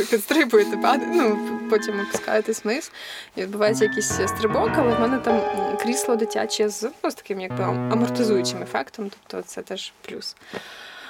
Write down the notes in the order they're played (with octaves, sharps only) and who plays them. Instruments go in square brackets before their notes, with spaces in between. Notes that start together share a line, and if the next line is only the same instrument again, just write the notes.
[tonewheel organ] A#3 [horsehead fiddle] E4 G#4
[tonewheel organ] C6 G6 A6
[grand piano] C3
A6
F#1
C#6
D#2
B1
D5
[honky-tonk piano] G#4 D5 G5 G#5
[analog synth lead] B2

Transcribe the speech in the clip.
підстрибуєте, ну, потім опускаєтесь вниз, і відбувається якийсь стрибок, але в мене там крісло дитяче з ну, з таким якби амортизуючим ефектом, тобто це теж плюс.